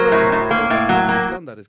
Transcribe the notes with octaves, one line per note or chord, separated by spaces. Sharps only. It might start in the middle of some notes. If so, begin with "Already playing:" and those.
Already playing: F#3 A#4 C5
A2
A2
A#3
A2
F#3
A#3